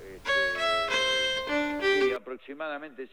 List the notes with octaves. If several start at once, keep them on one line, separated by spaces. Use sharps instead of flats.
C#5
E5
C5
D4
G4